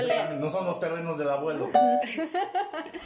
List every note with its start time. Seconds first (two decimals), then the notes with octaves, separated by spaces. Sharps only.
0.10 D#5 E5
1.74 D5 F#5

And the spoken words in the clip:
pelean? No son los terrenos del abuelo.